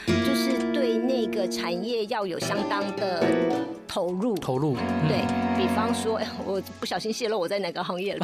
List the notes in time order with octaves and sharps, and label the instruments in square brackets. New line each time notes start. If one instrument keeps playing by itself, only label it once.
[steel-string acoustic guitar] A#3 E4 F4
E3 G3 B3 E4
D4 G4
G3
G3
F3 A#3 B3 E4 F#4
C#3 D4
[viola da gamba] F#2 A#3 B3